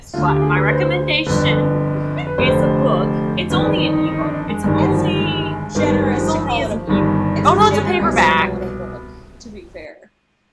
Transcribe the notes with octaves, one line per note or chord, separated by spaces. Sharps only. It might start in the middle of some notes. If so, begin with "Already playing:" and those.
D2 D3 F4
G4
G#4
B4
C5
G1 F2 D3 B4
B4
F1 F2 D3 C5
G1 F2 D#3 B4
D5
D#4
D#4
D#4
D4
G#3
G1 G2 D#3 G#3
G3
F3
G3
G#3
G#1 G2 D#3 B3
G3
G#3
F3
G1 G2 D#3
G3
G3
G#3
G#3
C2 B2 G#3
F3